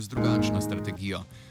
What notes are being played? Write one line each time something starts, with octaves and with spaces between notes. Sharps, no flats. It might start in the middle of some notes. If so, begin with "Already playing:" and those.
A#2 D#3 G#3 D#4
G#2